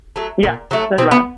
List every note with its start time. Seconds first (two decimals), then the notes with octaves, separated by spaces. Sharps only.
0.16 F#3 A3
0.43 A#2
0.71 F#3 A3
0.98 B2 C4
1.11 B3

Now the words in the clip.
Ja, dat is waar.